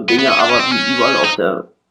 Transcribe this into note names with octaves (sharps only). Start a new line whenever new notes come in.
B3
B3
C#4
D4
C#4
C4
C#4
D#4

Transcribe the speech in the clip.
Dinge, aber wie überall auf der